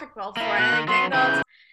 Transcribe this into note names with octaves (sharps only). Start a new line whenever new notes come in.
A#3 E4
B2 F#6
D#3
F#3 B3 C6
C#3 E3 G6